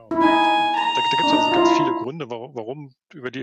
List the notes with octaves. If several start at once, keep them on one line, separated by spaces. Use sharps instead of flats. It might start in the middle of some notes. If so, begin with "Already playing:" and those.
E4
D#4 G#5
A#5
D4
D#4
F4
E4